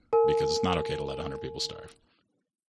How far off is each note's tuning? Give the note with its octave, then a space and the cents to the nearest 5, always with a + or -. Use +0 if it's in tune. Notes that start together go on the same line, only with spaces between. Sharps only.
A#4 -35 G#5 +35